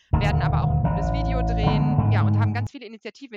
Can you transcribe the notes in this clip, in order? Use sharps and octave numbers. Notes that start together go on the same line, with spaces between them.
D#1 D2 G2
A1 E3
D3 G#3 A3 B3
G#2 G#3 A3